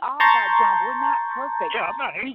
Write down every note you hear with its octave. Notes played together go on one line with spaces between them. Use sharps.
A5 A#5 C6 C#6 G6 A6